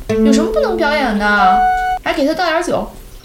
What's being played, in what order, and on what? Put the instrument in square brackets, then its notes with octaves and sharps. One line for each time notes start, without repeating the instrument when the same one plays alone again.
[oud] A3
[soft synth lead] F#5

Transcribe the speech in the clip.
有什么不能表演的？还给他倒点酒，